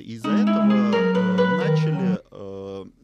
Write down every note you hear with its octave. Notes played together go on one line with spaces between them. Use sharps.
G#3 D#4
E4
G#3
G#4
F#3 A#4
B4
B4
D#3 A#4
F#3